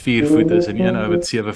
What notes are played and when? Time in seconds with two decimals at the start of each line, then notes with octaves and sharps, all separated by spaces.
0.20 D3
0.30 D#3
0.40 E3
0.51 F3
0.79 F#3
1.08 F3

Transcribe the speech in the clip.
4 voet is en een ou wat 7